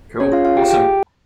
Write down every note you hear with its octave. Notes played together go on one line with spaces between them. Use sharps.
C#4 G#4 C#5
F4 F5
F4 F5
G4 G5
G4 G5